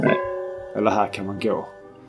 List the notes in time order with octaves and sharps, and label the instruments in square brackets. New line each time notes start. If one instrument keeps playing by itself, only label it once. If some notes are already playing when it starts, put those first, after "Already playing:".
[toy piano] F#4 [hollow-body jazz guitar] C5 C#5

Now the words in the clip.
Nej. Eller här kan man gå.